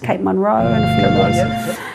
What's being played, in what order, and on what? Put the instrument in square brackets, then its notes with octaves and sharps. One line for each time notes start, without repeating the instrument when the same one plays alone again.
[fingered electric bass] G1 B2 F3 [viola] A3 F5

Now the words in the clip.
Kate Munroe, and a few Come of on. Yep. yep.